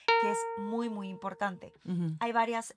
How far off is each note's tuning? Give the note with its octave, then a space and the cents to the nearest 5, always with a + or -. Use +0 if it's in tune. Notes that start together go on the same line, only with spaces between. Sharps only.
A#4 -25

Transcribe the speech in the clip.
que es muy, muy importante. Hay varias...